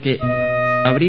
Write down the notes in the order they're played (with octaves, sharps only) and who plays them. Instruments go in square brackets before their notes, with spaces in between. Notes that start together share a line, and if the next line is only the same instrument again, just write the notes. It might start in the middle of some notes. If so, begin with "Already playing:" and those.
[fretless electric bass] B2 [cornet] D#5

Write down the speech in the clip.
que abrí